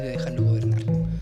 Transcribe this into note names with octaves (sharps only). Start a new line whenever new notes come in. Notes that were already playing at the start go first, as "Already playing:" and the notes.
Already playing: C5 D#5
E3
A2
A2
E3